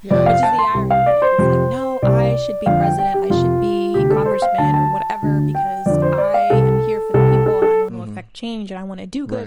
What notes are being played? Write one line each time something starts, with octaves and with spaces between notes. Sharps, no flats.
F2 C3 D5
F5
A5
C6
C2 C3
F5
D5
C5
F2 C3
C2 C3 D5
F2 D3 F5
G5
G5
G4
F2 C3 F4
D2 C3 G4
A4
C5
F5
D2 D3 A5
A5
D2 D3
G5
F2 D3 D5
C5
D5
F5
C2 C3 A4
C2 C3 A4
A4
A4